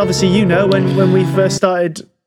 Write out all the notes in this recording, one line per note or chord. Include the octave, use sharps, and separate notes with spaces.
C#2 A4
B2 A#4
B2 A#4
F#3 B4
C#3
C#3
E3
E3
G3